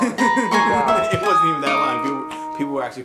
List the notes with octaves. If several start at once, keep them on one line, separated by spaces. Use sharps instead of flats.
B4 A#5
G#5 A#5 C6 C#6
E5
G#5 D#6
D#4 A#4 D6